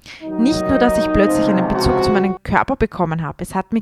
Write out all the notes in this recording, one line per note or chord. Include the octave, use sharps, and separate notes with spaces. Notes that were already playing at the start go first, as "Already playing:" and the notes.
D#2 D#3 F#3 D#4
C#2 C3 F3
F#4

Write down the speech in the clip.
Nicht nur, dass ich plötzlich einen Bezug zu meinem Körper bekommen habe, es hat mir